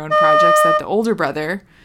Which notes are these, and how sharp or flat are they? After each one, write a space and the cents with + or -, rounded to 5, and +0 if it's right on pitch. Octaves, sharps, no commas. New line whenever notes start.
D#5 -35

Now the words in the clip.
own projects, that the older brother,